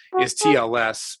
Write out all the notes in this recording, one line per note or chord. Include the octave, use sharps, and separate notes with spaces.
F#4
G#4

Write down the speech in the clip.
is TLS.